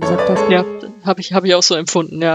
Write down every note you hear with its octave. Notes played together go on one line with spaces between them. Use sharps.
F#2 A4 C#5
C#5
B4 D5
G#3 A4 C#5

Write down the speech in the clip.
gesagt hast. Ja, habe ich, hab ich auch so empfunden, ja.